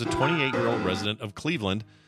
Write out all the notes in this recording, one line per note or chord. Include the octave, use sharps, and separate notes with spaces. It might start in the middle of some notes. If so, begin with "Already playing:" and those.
C2 E3 E4 F4 G4 B5
A5 D#6 F6 F#6 G#6
A1 A#3 B3 C5 B6
A2 D3 G#3 B3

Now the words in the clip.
a 28 year old resident of Cleveland